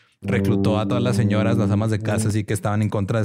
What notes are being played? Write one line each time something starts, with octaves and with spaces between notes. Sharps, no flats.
G2
G2
A2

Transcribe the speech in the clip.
reclutó a todas las señoras, las amas de casa, así que estaban en contra de